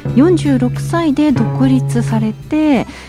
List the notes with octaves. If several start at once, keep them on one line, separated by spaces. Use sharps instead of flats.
C#2
C#3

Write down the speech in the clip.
46歳で独立されて